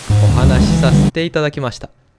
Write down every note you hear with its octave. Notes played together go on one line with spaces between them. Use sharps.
G#2
D2
D2 C#3 F#3
D1 E3 G#3
E3
B1 D3 F#3 G3